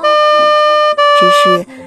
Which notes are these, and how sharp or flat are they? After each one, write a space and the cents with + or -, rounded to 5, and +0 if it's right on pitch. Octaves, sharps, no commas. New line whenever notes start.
D5 +45
D5 -15